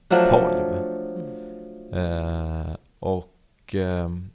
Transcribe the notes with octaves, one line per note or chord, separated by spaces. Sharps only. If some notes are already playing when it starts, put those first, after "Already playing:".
F3 F#3 A3 D4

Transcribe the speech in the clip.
tolv. Mm. Eh, och eh,